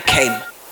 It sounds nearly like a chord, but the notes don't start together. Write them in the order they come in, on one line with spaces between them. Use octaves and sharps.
A#6 F#5 F6